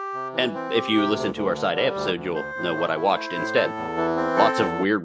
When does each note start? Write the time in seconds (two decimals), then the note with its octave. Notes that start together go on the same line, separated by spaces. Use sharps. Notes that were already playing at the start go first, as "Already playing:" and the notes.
Already playing: G4
0.14 C3
0.33 E3
0.54 C4
0.75 G4
0.95 C3
1.14 D2
1.35 D2
1.55 D3
1.75 G3
1.95 D2
2.15 D2
2.35 C5
2.56 A2
2.76 A3
2.96 E4
3.16 C5
3.36 A2
3.56 A4
3.77 E2
3.97 E3
4.16 C4
4.36 A4
4.58 E2